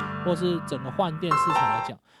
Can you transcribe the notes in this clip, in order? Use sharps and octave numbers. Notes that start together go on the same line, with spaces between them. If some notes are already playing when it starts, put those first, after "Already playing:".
Already playing: G2 D3 A3 D6 F6
C6 E6
A5
G5 A#5